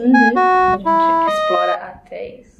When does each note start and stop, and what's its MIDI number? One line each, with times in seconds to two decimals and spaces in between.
0.14 0.28 80
0.36 0.74 66
0.86 1.27 64
1.27 1.74 75